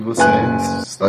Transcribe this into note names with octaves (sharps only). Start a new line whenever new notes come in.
F#1 B4 G#5 F#6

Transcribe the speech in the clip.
você está